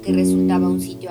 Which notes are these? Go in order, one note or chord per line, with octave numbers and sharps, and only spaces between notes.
F#2